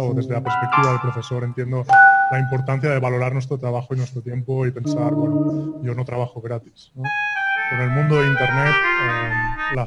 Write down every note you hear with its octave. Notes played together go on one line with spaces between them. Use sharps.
C3
F#5 B5 E6 F6
G#5 A5 C6 D6 E6 F6
G5 F#6
D3 D#4
G#5
G5
A4
E5
B4
G5
A#4
G4
F4
D#4
A5
D#4